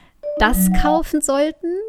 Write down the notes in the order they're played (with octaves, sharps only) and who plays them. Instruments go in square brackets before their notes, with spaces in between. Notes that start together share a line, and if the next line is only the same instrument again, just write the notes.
[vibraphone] D5
D#4
F#3
F#5
G5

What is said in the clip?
das kaufen sollten,